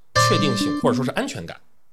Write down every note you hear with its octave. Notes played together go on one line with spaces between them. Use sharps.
A#2 C5 D5
G3
D4
B3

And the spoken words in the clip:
确定性，或者说是安全感。